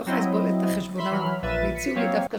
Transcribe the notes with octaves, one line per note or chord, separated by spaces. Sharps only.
F#3 C4 E4 D#5
E5 B5 C6 B6
E3 F#3 B5 F6
A#1 A#2 B4 E5 A6 D#7
B6 C#7 D#7
F#3 A#3 C4 C#5 F5